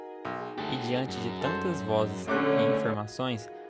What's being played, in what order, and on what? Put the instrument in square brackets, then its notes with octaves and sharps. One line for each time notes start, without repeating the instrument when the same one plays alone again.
[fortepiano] B1
[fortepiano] D2 [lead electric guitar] G4 A4
[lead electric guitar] F#2
[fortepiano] A4 C5
[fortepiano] A#1 D6 F#6 [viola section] D3 A3 [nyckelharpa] C#4 C#5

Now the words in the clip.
E diante de tantas vozes e informações,